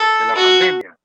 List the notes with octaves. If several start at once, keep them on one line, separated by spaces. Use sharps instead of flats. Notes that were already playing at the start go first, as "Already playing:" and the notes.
Already playing: A4
F#4